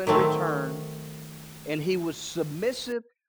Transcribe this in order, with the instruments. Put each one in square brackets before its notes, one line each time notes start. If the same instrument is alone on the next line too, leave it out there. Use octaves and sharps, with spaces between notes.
[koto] D#3 F#3 A3 C4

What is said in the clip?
in return. And he was submissive